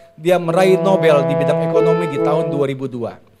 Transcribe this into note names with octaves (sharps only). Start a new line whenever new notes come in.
E3
A4
E3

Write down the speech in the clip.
dia meraih Nobel di bidang ekonomi di tahun 2002.